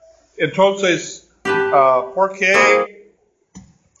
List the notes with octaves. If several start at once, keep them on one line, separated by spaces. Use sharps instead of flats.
G4 B4 A5
A#3 C4 E4 G#4 C5